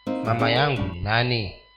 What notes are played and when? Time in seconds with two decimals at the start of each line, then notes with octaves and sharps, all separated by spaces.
0.07 A#3 C4 D#4
0.25 G#2 D3 F#3 F#4 C5 F5
0.39 D3 C4 D#4 G#4 F#5 G5
0.56 C#3 A#4
0.76 A2 G3 C#4 D4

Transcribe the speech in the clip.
mama yangu ni nani